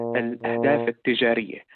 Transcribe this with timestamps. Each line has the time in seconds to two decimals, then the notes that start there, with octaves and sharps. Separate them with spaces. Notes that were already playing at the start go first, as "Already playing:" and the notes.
Already playing: A#2
0.43 A#2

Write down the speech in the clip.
الأهداف التجارية،